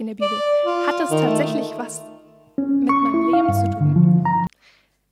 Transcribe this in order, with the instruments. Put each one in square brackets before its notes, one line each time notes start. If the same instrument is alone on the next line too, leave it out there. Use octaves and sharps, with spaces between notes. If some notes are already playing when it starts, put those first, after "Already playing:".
[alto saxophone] D5
F4
D#3
A3
[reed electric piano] C#4
C#6
E4
F5
G2
D3
F3
A#5